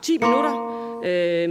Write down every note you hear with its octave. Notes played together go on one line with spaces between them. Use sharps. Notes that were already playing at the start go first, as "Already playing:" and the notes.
A#3 C6 D6 C#7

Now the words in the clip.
10 minutter, øh,